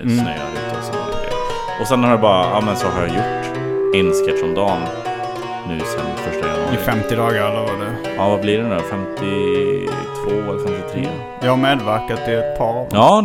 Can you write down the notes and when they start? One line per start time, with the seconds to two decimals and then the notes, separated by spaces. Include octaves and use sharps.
0.18 A#3 F#4
0.37 F4
0.55 A#2 F#4
0.74 G#4
0.93 D#4 G#4
1.12 A#4
1.31 F3 B4
1.50 A#4
1.68 F#3
2.06 B2
2.43 B2
2.61 F#4
2.80 B2 G#4
3.09 F#4
3.17 E3 G4
3.55 C3
3.93 D4
4.30 E3
4.67 A#2 F#4
4.86 F4
5.05 A#2 F#4
5.23 F#4
5.36 F4
5.42 A#3 F#4
5.79 A#2 G#4
5.98 F#4
6.17 G3 G4
6.43 G#4
6.55 C#4
6.67 C5
6.92 G3 G#4
7.30 C#4
7.67 E3
8.04 G3
8.42 G3
8.79 E3
9.17 C#3
9.55 C#3
9.87 A4
9.91 C#3 G#4
10.29 C#3
10.67 D#3
11.04 B3
11.41 E4 F#4
11.79 B3
12.16 D3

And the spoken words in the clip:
Mm. snöar ute och sådana grejer. Och sen har det bara, ja men så har jag gjort en sketch om dagen nu sen första I januari. 50 dagar eller vad det Ja vad blir det nu då? 52 eller 53? Jag har medverkat i ett par av dem. Ja,